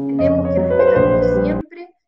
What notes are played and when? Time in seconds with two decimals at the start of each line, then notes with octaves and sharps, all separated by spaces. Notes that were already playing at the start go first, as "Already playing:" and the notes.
Already playing: C#3
0.19 F2 D#5
0.45 C#5
0.57 F#3
0.70 B4
0.79 C5
0.87 B4
0.95 A#1 C5
1.22 B4
1.34 G3